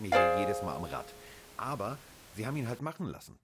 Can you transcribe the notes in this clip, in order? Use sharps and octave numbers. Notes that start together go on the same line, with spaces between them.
G#4 C5 D5 F5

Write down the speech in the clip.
mir hier jedes Mal am Rad. Aber sie haben ihn halt machen lassen.